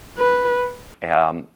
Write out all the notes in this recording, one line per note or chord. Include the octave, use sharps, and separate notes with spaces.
B4